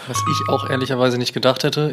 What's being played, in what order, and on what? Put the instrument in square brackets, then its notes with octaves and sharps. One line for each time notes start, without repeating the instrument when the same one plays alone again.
[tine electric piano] G#2 C#6
D#6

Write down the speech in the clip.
Was ich auch ehrlicherweise nicht gedacht hätte.